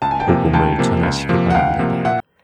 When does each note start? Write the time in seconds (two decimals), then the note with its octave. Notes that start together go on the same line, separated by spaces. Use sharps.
0.02 C#2 A5
0.11 G#5
0.20 G5 A5
0.27 C3 F3 A#3
0.53 C#2 G5 A5
0.78 C3 F3 A#3
1.03 C#2
1.29 C3 F3 A#3
1.50 F#5
1.55 C#2 F5 G5
1.79 C3 F3 A#3
2.05 A#2 E5 F#5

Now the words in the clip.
복음을 전하시기 바랍니다.